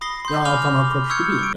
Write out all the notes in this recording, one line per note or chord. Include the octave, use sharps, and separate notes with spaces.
B5 D#6 A#6 C7 G7
C6 G6
G#5 B5 D6 F6 F7 G7
C#6 E6 F6 G6 G#6 C#7
C#6 D7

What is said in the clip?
Ja, att han har kort stubin.